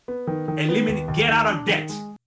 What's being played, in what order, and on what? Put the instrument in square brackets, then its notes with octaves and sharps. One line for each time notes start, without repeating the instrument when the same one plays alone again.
[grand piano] B3
D#3
D#3
B3
D#2
D#2
D#3
D4
D#3
G#3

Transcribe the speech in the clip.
Eliminate, get out of debt